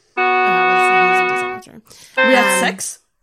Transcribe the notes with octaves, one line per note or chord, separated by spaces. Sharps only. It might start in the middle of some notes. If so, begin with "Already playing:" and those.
B3 F#4
C3 C5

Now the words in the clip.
that was he's a disaster. We had Um, six?